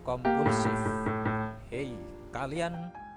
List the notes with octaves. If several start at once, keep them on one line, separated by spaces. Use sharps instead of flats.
A#3 G4
A2
A2
A2
A2
A2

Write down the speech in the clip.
kompulsif? Hei, kalian